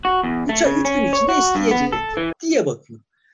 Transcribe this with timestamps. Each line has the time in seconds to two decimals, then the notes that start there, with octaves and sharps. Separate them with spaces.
0.05 F#4
0.23 E2
0.49 A3
0.65 C#3
0.85 C#4
1.13 C#5
1.29 F#4
1.55 G2
1.71 B3
1.92 A4
2.17 E3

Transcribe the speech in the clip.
3 ay 3 gün içinde eskiyecek diye bakıyor.